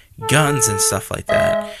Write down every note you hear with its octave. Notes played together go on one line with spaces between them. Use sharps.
A4
G#3 D#5 E5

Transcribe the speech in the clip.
guns and stuff like that.